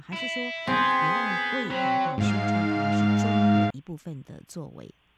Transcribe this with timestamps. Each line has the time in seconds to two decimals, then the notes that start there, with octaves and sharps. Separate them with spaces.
0.13 E4
0.67 B3 C4 G#4 C5
1.71 F#3 C4 B5
2.18 G#2 F5